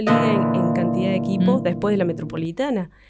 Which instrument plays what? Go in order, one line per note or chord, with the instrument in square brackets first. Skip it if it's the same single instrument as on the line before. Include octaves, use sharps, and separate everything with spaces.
[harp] A#2 D3 E3 E4 D#5